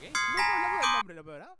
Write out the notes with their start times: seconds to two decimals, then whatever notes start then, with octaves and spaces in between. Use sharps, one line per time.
0.15 C6 D#6 F6 G#6 C7 C#7
0.37 G#5 A#5 B5 A#6 B6
0.82 C6 D6 D#6 G6 D7 D#7